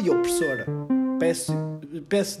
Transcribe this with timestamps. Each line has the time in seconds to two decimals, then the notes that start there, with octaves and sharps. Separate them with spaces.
0.11 F4
0.41 A6
0.67 D3
0.90 C4
1.48 D#3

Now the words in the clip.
E eu, professora, peço, peço